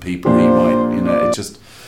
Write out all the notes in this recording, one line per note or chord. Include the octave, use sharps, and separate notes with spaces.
A#2 F3 A#3 D4 G4 C5
D5